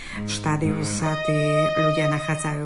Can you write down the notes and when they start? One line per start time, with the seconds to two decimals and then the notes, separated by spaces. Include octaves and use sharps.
0.13 G#2
0.63 G#2
1.03 D#5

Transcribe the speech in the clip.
štádiu sa tí ľudia nachádzajú.